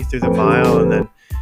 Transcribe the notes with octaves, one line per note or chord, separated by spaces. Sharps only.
F2 B4
D3 G4
A4
F2
B4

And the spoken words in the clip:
through the mile, and then